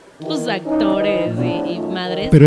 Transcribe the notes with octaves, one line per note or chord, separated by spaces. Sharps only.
D#3 E3
E3 C#4 D#4
D#3 E3 D#4 D#5
E2 A2 F3 D4
F#2 A3 D#4 F4
D#3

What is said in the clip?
pues actores y, y madres. Pero